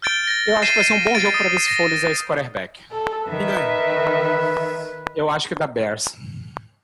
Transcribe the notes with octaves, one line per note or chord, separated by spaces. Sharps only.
F6 G6 A6 D7 G7
A6 A#6
A6 C7 D#7 E7
A6 D7
D#6
A#6
A4
D#3 B4 E5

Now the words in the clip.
Eu acho que vai ser um bom jogo para ver se Foles é esse quarterback. Quem ganha? Eu acho que é da Bears.